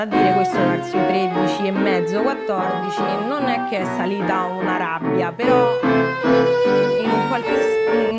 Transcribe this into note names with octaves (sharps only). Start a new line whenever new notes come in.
C3 D#3 G#3 C4 D#4 F#4
C3 D#3 G#3 C4 D#4 F4
D#3 F#3 A#3 C#4 F4 F#4
D#3 F#3 A#3 C#4 F4 G#4
A3 C4 D#4 G4 A4 A#4
A3 C4 D#4 G4 A#4
E3 G3 A#3 C#4 F#4 G#4
E3 G3 A#3 C#4 F#4
B2 F#3 B3 E4 G4
B2 F#3 B3 E4 A#4
F3 A#3 D#4 G#4
F3 A#3 D#4 G#4
C3 D#3 F#3 A3
C3 D#3 F#3 A3 B4
C3 E3 A3 C4 F4 C5
C3 E3 A3 C4 F4 B4
D3 G3 B3
D3 G3 B3 A#4
A#3 D4 G4 A4 A#4 C#5
A#3 D4 G4 A#4 C#5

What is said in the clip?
a dire questo verso i 13 e mezzo, 14, non è che è salita una rabbia, però in un qualche, in